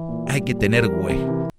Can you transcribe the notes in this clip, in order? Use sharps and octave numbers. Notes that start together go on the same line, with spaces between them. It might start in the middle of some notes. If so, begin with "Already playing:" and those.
Already playing: E3
A#2
G3
A#2
G3
G3 A#4
E3
C3
E3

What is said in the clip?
hay que tener güey.